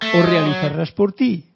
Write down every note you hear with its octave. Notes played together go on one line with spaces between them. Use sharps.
A3
G#3
F#3